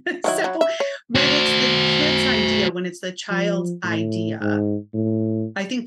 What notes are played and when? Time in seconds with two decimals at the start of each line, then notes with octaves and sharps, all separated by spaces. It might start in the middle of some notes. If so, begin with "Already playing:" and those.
0.24 D#3 F#3 E4
0.44 F#3
0.61 E5
0.80 C#5
1.15 F#4 C5
3.30 F3
3.84 A2
4.41 G#2
4.94 A2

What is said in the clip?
so when it's the kid's idea, when it's the child's idea, I think